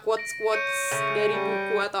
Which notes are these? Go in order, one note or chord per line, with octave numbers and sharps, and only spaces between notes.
A#6 D7
C#5 G6 C#7 D#7
C#3 A3 C#4
G3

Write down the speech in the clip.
quotes quotes dari buku atau